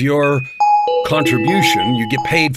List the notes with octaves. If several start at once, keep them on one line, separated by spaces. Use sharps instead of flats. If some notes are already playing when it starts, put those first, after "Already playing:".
D#7
G#5
B4
E7
E4
G#5
F#7
G#5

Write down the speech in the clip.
your contribution. You get paid